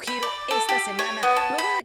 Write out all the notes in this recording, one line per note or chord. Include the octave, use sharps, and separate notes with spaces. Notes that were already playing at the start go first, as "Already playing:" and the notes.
B5
D5
A4
G4
C#5
B3
A5
B5